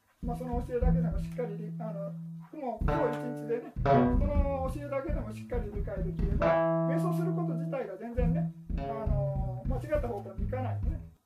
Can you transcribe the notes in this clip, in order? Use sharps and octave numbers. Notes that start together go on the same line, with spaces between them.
E3
D3
E3
E3
C#3
D3
B2
C#3
B2
F#2
G#2
F#2
E2
B2
A2
A2
D3
E3
D3
D3
E3
E3
D3
C#3
C#3
B2
B2
A2
G#2
E2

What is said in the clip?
まあ、その教えだけでもしっかりあのもう今日一日でねこの教えだけでもしっかり理解できれば瞑想すること自体が全然ねあの間違った方向に行かないんですね